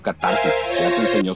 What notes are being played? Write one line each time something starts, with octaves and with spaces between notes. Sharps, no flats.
A#4 C5 E5 F5 G#5
F4 C5 C#5 A#6